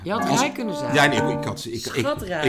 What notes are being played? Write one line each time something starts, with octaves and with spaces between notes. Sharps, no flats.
G3 C4 F#4 F5
D4
D3 A#3 C#4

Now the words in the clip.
Je had als- rijk kunnen zijn. Ja, nee, ik, ik had, ik, ik, Schatrijk.